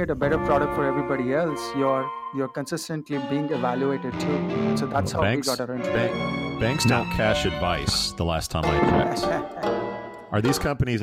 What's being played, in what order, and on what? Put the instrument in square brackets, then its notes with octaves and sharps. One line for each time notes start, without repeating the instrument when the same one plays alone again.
[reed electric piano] C2 C#5 [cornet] D4 [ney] F4
[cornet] A#3 [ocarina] C6
[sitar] C#4
F3 A#4 B4
[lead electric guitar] E2 F3 [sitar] G3 [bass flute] D#4
[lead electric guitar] D2 E4 [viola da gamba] A2 [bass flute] G4
[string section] F#3 D4 F4 C#5
A#1 D#2 C#3 C#6
A1 F3 A#5 E6
C#2 D5 F#5 C6 F#6
G1 C#6
[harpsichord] E3 [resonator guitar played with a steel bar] A#3 F4 A4
[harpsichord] D4 G4
[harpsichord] A#2 G#3 [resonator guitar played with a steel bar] E4
[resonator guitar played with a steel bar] F2 [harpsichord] G4 A#4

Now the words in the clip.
it a better product for everybody else you're you're consistently being evaluated too. And so that's well, how banks, we got our interest. bank, banks no. don't cash advice the last time i checked. Are these companies